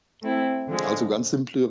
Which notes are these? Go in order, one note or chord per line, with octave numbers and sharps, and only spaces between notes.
A3 C4 E4
D3 F3 G#3